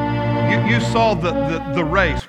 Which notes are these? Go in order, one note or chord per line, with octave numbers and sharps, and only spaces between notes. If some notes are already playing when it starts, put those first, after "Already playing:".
Already playing: B1 A#2 D4
C#4
B1 B2 D4